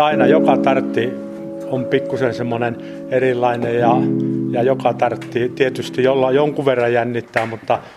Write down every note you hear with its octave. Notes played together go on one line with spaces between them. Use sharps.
E3 G#3 C#4
C3 E3 G#3